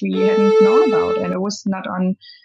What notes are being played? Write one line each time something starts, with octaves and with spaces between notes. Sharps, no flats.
A4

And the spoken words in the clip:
we hadn't known about. And it was not on